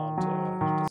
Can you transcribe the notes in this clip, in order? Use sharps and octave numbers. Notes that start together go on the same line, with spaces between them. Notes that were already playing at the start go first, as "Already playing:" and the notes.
Already playing: D#3
F#3
D#3